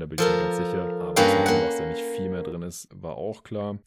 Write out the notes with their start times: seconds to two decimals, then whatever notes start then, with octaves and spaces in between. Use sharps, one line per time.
0.18 F3 A4 A#4
1.16 G2 A#3 C#4 B4 F5 G5
1.46 A#3 F#5